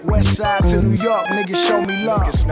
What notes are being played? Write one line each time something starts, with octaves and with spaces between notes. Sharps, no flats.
G2
D5
F3
A2
E5
G#5
F4
G5